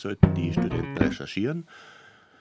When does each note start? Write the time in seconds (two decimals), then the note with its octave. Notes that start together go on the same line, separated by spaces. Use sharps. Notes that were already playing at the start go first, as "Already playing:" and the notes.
0.23 F#2 D#3 F3 F#3
0.56 D1 F3 A#3 B3
0.70 E1 A#1 B2 D3
0.83 C#3
1.00 G#1 G2 B3 C4